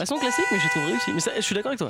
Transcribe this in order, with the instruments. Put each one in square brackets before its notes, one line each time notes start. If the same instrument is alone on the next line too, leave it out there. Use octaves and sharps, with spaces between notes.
[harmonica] G4 B4 B5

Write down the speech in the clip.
Elles sont classiques, mais je les trouve réussies. Mais ça, je suis d'accord avec toi.